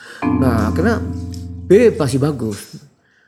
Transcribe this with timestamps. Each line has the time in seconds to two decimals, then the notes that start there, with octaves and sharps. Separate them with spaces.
0.22 F2 A2 F3 B3 C4 D4